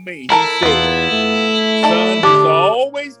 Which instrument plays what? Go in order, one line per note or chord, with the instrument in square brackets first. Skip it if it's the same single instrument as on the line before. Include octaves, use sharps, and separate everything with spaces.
[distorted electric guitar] E4 [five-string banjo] A4 A#4 B5
[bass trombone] E2 [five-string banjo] B3 F4
[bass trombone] A3
[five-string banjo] D#4 A4 D5
[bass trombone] D3 [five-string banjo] D4 [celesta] G4 D6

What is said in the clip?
me, he said, son, he said, always